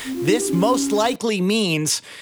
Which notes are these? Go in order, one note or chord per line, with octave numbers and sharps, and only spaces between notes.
C4
F4
D#4
G4
C#4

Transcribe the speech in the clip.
This most likely means